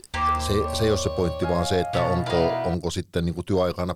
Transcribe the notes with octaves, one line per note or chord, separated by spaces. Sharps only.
D#2 A#3 G4 C5
C#5 D5
D#5 F5 G#5
B2 C#4 C#5 A5
B3 D#4 E4 A#4 D5 F5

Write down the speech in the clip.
se, se ei ole se pointti, vaan se, että onko, onko sitten niin kuin työaikana